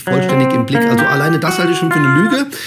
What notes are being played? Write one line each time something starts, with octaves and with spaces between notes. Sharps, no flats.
F#3
C4
A#3
G4
F#4
F4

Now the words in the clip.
vollständig im Blick. Also alleine das halte ich schon für eine Lüge,